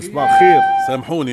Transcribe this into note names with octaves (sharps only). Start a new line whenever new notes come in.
G5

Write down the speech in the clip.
صباح خير. سامحوني